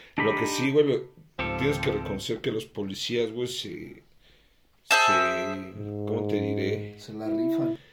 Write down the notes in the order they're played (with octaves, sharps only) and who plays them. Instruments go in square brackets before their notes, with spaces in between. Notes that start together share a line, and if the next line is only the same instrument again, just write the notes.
[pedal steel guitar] D4 D#4 G4 B5
[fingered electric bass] C#2 G#2 [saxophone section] F3 [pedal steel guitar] C4 G4 A4
[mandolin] G#4 C5 E5 A5
[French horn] G#2
E4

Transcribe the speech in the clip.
Lo que sí, güey, lo- tienes que reconocer que los policías, güey, se... Se... ¿Cómo te diré? Se la rifan.